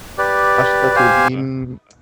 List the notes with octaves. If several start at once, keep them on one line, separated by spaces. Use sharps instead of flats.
G4 B4 D5
G4 C5 F5 G#5